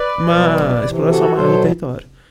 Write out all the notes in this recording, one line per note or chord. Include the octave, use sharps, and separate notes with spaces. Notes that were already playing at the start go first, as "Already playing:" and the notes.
Already playing: B4 D5
B2 F#3
C3 E3
F#4 A4
B2 F#3 A4 C5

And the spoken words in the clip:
uma exploração maior do território.